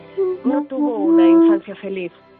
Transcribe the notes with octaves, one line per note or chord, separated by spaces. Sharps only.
G4
F#4
C4
D4
D4
D4
E4